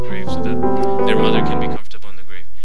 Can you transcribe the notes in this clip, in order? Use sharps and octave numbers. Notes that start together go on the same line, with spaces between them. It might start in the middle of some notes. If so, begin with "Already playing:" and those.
Already playing: B2 B3
F#3
E2 C4
A3
B2
G3 C4
G3
G3 B3
A3
E3 B3
D2
B3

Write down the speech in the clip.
grave so that their mother can be comfortable in the grave.